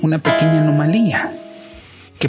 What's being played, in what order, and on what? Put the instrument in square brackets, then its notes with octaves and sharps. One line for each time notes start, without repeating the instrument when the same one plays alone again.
[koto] G#3 E4 F4